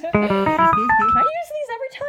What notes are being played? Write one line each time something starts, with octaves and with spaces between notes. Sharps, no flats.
G#3
G3
D#4
E4
D#6
A5
E6